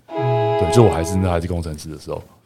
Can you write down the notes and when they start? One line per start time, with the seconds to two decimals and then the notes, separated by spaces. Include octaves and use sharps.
0.10 E4 G#4